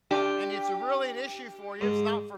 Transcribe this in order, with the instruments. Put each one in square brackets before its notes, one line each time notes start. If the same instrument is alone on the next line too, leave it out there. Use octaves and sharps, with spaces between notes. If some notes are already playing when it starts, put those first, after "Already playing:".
[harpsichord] D4 F4 [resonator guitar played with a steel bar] G4
[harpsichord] G#2